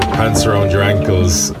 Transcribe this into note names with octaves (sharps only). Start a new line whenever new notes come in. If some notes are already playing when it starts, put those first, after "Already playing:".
Already playing: A3 G5
D3 F5
D3 D5
F#3 D5
A3
D#5
D3
G#3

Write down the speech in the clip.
pants around your ankles